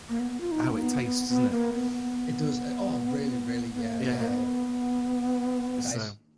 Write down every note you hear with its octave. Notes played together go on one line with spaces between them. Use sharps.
A#3
B3
F4
D#4
A#3
B3
B3
B3
A#3
B3
B3
A#3
B3
A#3
B3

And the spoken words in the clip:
how it tastes, doesn't it? it does. Oh, really, really, yeah, Yeah. yeah. yeah. Nice.